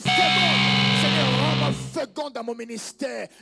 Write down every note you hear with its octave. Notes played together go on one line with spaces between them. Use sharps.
C2 F#5